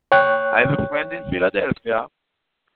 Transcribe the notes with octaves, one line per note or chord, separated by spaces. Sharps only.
C#5 G5 F#6